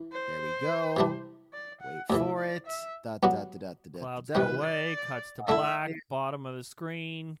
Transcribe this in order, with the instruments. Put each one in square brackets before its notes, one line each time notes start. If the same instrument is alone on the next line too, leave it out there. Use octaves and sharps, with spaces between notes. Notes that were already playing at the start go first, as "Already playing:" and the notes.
Already playing: [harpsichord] E3
[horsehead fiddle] C5
[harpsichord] C3 E3 G3 D4
[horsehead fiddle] D5
F#5
[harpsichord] D2 C3 E3 [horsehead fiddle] E5
[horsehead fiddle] D5
E5
[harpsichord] G2 F#3 B3 F#4
[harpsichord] C3 G3 C4 [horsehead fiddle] B4
[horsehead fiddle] D5
[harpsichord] D3 A3 E4 [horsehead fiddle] E5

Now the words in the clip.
"There we go." Wait for it. Da, da, da, da, da, da, Clouds da. go away, cuts to black, bottom of the screen.